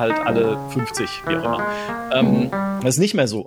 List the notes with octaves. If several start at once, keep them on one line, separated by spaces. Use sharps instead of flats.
D#4
C2
C#3
A4
G4
E3
A#2
G#3
A#3
C#2
G3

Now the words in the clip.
halt alle 50, wie auch immer. Ähm, mhm. Das ist nicht mehr so.